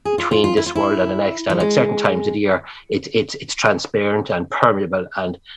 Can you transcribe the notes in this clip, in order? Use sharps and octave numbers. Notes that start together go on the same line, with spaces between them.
G#4
F4
F4
F4
E4
F4
E4
F3
G#3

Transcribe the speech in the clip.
between this world and the next. And at certain times of the year, it's it's it's transparent and permeable, and